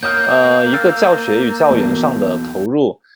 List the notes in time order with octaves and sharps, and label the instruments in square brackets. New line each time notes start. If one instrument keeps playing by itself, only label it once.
[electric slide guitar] A#3 [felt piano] C#5 D#6 F6 [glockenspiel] G6
[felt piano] E6 F6 A6
B1 E2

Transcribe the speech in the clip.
呃，一个教学与教研上的投入，